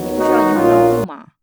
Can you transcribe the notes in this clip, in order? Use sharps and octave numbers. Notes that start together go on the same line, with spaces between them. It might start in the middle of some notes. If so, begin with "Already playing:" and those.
Already playing: D#2 D#3 F#3 B3
D#4 F#4
A#1 A#2 F#3 A#3 C#4 F4